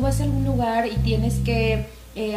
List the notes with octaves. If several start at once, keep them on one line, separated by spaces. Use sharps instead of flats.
A1
C2